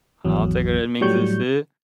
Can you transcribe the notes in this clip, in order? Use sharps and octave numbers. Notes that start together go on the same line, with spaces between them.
G#1 E2 F#3
A2 F#3 G3 C#6 G6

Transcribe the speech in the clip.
好，这个人名字是